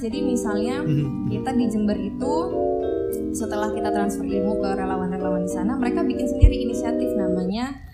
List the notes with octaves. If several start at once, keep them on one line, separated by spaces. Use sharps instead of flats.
G3 A#3 D#4 G4 B4
D#4 G4 B4 E5
F#3 B3 D#4
G3 A#3 D4
A#3 D4 F4 A#4
C4 F4 G#4 C#5 E5
F#3 B3 D4
E4 G#4 B4 E5
C#4 F#4 A4 D5 F5
E4 G4 A#4 C#5 E5
A3 C4 D#4
E4 G4 C5 E5
D#4 G4 A#4 C#5 F5
F#3 A3 C#4
E4 G4 B4 D#5
C4 E4 G#4 C#5
F4 G#4 C#5 F#5
D4 F4 A#4 D5 F#5
G3 B3 D#4
G#3 C4 D#4 F#4 A#4
D4 F4 A#4 D5
A3 C#4 F#4 B4
B3 D#4 G4 C5 D#5
D#4 F#4 B4 D#5
E4 G4 A#4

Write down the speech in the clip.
Jadi misalnya kita di Jember itu setelah kita transfer ilmu ke relawan-relawan di sana, mereka bikin sendiri inisiatif namanya